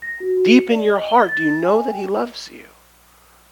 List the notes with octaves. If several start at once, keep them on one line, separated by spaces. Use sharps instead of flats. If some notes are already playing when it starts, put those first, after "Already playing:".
A#6
F#4
F#4
C#7
D5
D#5
G7
A6
G#5
G5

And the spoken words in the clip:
Deep in your heart, do you know that he loves you?